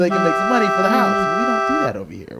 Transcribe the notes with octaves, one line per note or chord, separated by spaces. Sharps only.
G4 E5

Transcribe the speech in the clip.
Mm-hmm. can make some money for the house. We don't do that over here.